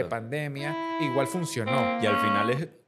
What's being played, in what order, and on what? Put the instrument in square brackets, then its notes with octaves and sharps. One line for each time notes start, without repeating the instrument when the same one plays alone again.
[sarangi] E4
[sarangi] A#3 [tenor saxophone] C4
[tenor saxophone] C#4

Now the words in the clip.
prepandemia, igual funcionó. Y al final es